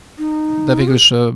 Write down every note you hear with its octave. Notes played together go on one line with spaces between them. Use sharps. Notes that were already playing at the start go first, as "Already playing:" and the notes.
D#4
F4
G#4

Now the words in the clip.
de végül is